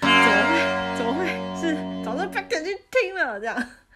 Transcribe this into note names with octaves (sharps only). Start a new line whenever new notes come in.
F#2 A#3